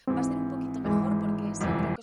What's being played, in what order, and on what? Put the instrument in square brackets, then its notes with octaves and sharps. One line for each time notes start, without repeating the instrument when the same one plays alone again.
[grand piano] G#1 G#2 E3 [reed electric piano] C4
[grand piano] G#1 G#2 E3 [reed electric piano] G#3
[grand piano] G1 F2 C3 E3